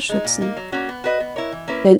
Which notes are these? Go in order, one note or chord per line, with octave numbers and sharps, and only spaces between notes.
G#3 D#4
A#2
A#3 D#4
F#3
A#3 C#4 F#4
B3
F#4 B4 D#5
B3
E4 A#4 C#5
E3
A#3 C#4 E4 B4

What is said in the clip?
schützen. Denn